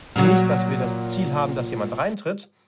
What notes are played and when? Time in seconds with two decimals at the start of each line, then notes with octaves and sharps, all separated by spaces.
0.16 A#2 F#3